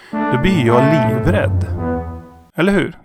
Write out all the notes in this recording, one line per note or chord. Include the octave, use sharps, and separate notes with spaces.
A3 D4
A2
A2
B2 A3
A2
G2
G2
F2
F2
E2 B3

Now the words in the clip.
då blir jag livrädd. Eller hur?